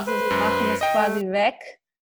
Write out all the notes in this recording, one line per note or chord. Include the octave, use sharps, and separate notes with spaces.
B4 C5
F#2
D#5 G5
A3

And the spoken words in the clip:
Also sie machen es quasi weg